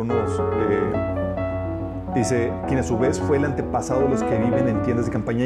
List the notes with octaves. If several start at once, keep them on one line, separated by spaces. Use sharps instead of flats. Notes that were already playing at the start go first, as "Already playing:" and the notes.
F#2 G#4
A4
F#2 G#4
A4
F#3 G#4
A4
A2 G#4
A4
F#3 G#4
A4
A2 G#4
F#2 E5
F#2
D5
F#3
F#2 E5
F#2
E3
F#2
F#2
F#3 F#5
F#2 E5
F#2
F#3
E2
E2
F#3
E4
F#2 F#4
F#2
E3
E2
E2
E3
E2 D4
B3
E2
A3
E3 B3
G#2 C#4
B3
E3
C#4
G#2
F#2 D4
E3
F#2